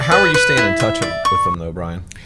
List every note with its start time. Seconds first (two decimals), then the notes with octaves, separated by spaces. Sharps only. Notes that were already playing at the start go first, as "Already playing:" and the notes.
Already playing: D5
0.11 B4
0.34 B4
0.57 E4
0.80 E5
1.02 D5
1.25 C#6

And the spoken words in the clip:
How are you staying in touch of, with them though, Brian?